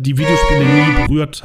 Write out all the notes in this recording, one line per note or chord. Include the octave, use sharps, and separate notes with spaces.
A#4 C#5
B3 D4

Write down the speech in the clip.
die Videospiele nie berührt